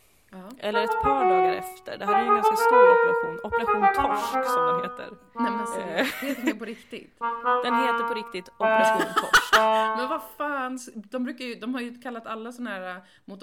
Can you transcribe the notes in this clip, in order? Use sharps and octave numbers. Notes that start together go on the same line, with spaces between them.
A#4
A4
G#4
F#4
G#4
G4
G#4
A4
A#4
B4
A#4
A#4
G#4
G4
C#4
G#3
A#3
C4
B3
A#3
A#3
B3
A#3
A3
A3